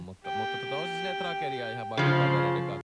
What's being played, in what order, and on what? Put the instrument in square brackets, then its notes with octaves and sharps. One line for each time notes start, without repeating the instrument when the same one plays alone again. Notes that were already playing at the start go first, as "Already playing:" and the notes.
[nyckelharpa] G4 G5
[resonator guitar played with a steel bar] C#3 F3 [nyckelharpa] A5 C6